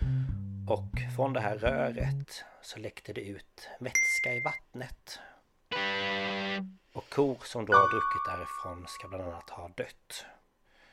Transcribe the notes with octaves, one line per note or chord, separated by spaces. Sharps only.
C3
G2
B2
A#3
C#3
C7
G3 B4
C#6 D6 F#6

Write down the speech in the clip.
Och från det här röret så läckte det ut vätska i vattnet. Och kor som då har druckit därifrån ska bland annat ha dött.